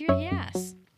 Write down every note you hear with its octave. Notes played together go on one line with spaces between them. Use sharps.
F#2 C#5 E5
F#2
F#3